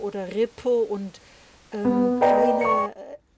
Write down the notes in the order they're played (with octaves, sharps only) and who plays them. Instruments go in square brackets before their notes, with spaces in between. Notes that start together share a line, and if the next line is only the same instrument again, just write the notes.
[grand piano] B3
B4 D5 D#5 G5 A#5
C#6 C#7